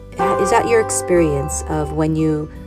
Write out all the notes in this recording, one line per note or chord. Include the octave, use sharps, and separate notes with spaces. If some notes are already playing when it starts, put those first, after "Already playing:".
G4 B4 C5 D6